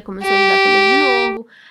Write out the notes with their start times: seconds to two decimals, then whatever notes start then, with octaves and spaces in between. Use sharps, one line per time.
0.24 G4